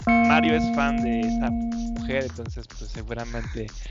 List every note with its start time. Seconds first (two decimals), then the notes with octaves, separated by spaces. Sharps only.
0.07 A#3 C#7